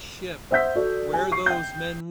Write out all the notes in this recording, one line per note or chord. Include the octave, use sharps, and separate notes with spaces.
C5 E5 F#5 E6 G6 B6
F#4 A4 D5
G4 G#5
C#6 C7
G5 G6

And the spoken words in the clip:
ship where those men